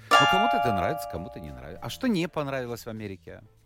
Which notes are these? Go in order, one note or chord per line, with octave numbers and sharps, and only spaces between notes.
D5 F5 G#5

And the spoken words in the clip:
Ну, кому-то это нравится, кому-то не нравится. А что не понравилось в Америке?